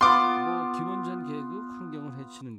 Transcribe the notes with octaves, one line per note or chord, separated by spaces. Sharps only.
B3 F4 C6 D6